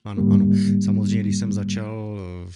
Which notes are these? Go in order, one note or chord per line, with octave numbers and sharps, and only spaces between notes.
G#2 D3 G3 A#3